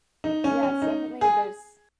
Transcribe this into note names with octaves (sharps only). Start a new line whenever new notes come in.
D#4
C#4
C#4
D#4
G#4